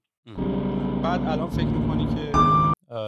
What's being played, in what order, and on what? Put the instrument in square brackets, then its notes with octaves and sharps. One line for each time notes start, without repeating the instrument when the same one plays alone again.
[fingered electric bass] B1 C#3 G3
A1 D2 A#2
[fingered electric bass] C#2 G#2 D#3 [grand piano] D6